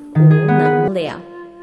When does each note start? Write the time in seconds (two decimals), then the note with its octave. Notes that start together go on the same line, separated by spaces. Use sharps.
0.15 D#3
0.31 G#4
0.48 B3
0.65 B4